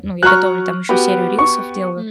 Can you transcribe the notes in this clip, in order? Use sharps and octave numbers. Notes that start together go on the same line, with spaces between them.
F#3 A#5 C#6 F6 F#6
B3 F#4 G4
C#6